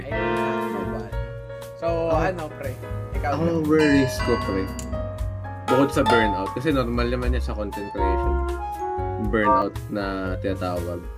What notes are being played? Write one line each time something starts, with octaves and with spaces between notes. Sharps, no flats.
A3 A#3 F4 C5 E5
F2 F#3
D#5 A5 B5
C2 B2 G#3 A#3 B5
G#4 A#4
F5 A5
A5
F4 A#5
G#5
F#4 G#5
C5 E5 A#5 D6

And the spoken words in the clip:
ayun yung nakakakaba no? so Ako- ano pre ikaw Ako, worries ko, pre. Bukod sa burnout, kasi normal naman yan sa content creation. Burnout na tinatawag.